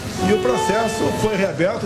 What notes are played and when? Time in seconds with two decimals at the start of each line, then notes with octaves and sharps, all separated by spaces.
0.16 F#4
0.54 A4